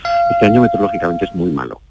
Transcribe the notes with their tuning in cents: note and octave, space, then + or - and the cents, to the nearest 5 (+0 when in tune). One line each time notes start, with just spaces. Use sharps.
F5 -25